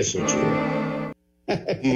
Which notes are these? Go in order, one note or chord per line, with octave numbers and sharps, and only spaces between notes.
D#3 A3 C4 D4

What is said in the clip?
Eso, chido.